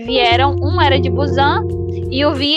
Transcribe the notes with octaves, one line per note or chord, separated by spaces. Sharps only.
A#4
G#4
F#4
F#2 F4
F#2
F4
F#4
F3 G#4
A#4
C#3
F4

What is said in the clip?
vieram. Um era de Busan e o Vi